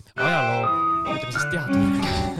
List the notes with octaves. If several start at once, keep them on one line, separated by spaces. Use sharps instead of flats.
G4 C5 E5 F#6
E3 D#6
D#4
D3 F6 F#6
G3 C#4
F#2 F#3 G3 D4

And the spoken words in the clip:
ajaloo, ütleme siis teadur